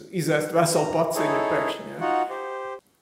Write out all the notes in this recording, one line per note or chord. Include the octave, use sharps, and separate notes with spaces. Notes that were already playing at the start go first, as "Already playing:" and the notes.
A#5
D#4 E4 G#4 A4 C#5
D#4 F4 F#4 F#5
G4 C5